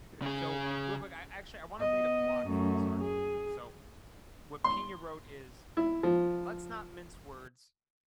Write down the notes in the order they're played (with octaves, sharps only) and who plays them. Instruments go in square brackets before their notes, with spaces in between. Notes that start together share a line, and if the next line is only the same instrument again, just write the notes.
[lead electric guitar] C#3 G#4
[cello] B3 D#5
F#2 A3
G#4
[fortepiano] C6
E4
F3